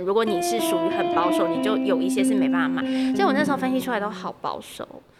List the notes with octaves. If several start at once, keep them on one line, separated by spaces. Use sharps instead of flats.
F4
E4
F4
D#4
E4
C4
C4
C4
G#3
F3
F#3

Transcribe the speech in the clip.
如果你是属于很保守，你就有一些是没办法买。所以我那时候分析出来都好保守。